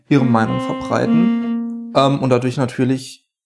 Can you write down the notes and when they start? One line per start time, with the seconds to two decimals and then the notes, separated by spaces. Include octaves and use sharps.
0.18 A#3
0.46 C4
1.05 A#3